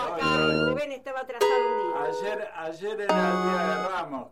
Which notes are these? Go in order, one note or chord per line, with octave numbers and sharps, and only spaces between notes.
D#2 F6
G#4 B4 A#5
F#3 D#4 G#4 F#5